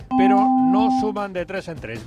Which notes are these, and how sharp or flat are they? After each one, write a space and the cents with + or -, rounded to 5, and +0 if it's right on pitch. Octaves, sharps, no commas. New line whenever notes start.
C4 -35 G5 +0